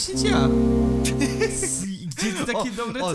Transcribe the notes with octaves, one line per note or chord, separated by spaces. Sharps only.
C2 C3 A#3